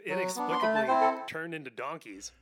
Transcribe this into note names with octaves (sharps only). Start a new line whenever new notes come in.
F#3
B3 D4
C6
A3 B5
A5
C4 E4 C5
A4